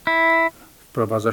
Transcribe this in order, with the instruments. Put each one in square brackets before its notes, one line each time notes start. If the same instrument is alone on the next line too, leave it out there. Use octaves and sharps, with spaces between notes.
[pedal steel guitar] E4